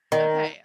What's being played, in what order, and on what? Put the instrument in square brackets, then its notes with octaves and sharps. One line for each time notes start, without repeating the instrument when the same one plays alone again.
[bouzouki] D#3